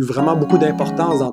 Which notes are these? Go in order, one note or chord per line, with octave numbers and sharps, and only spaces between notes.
F#3 C#4 F5
F3 G#3 C#4 F#5
D#3 G#3 C#4
D#3 A#5